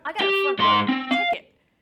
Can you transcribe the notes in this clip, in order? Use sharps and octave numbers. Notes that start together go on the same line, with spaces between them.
G4
G#2 C6
C4
F5